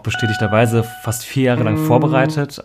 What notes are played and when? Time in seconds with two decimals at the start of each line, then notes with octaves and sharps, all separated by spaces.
0.14 F#5
1.57 D#3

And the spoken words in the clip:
bestätigterweise fast vier Jahre lang vorbereitet.